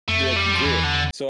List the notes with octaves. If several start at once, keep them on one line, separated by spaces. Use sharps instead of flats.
F2 A3
G3
F3
E2 E3
D3